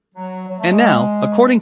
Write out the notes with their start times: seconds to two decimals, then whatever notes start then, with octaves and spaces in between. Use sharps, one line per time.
0.15 F#3
0.48 F#3
0.59 A3
0.71 G#3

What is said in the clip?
And now, according